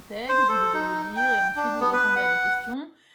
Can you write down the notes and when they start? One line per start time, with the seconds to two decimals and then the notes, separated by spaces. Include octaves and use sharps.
0.29 C5
0.49 A4
0.74 D#4
1.16 G5
1.56 D4
1.80 B3
1.93 B4
2.16 F#5